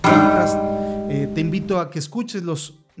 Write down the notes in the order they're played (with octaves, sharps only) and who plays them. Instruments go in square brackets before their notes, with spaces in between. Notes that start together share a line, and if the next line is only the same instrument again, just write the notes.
[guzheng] G#2 G3